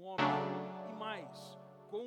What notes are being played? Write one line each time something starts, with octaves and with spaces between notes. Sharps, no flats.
C#3 F#3 A3 D4